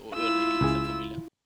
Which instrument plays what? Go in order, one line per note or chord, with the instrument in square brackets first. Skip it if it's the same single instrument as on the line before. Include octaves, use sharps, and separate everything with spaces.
[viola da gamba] E4 F4 [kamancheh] E6
[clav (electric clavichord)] C#2 G#4